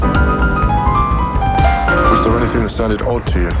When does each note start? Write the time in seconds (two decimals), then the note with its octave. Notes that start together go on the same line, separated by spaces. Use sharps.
0.02 F1 D#2 D3 G3 B3 D#6
0.16 F6
0.29 D#6
0.42 F6
0.56 D#6
0.69 G#5
0.77 B5
0.86 C6
0.95 D6
1.19 B5
1.41 G5
1.55 G5
1.64 F5
1.88 G#1 G2 F3 C4 F6
1.96 D#6
2.04 D6
2.13 D#6